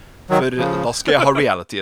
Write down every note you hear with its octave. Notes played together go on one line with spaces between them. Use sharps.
D#3 F#3
C#3 F3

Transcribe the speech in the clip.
For da skal jeg ha reality